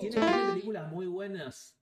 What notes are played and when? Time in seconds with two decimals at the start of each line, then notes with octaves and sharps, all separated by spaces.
0.17 A3
0.22 E4
0.27 F4
0.33 G4